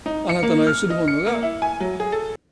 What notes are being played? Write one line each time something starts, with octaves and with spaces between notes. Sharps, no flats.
D#4
C#7
A#3
F6
D#5
C#7
A#3
E4
G#5
F#3
G#4
A4